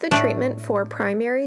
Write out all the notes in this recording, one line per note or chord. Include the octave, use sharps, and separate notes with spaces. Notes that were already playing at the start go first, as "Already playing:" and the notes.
A2 A3 D4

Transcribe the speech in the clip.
the treatment for primary